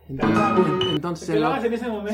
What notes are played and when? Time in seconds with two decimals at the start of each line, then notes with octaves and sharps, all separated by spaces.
0.23 A2
0.36 D#6
0.56 F#3
0.81 F#7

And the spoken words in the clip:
Entonces, Tardaba. en- entonces Te en lo- quedabas en ese momento.